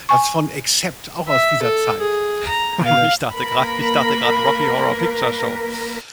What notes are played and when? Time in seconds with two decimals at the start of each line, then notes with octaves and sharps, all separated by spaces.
0.09 G#5 C#6
1.28 E5
1.62 A4
2.00 G#4
2.48 A#5
2.84 F5
3.33 A#3 A#4 B4 B5